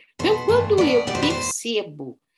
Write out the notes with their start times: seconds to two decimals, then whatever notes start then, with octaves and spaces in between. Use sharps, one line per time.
0.19 B2 B3 C5
0.48 G2 E3 A3
0.77 A2 F3 B3 D5
1.07 B2 G3 B3 D5
1.15 C5
1.23 B4
1.30 C5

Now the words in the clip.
Então, quando eu percebo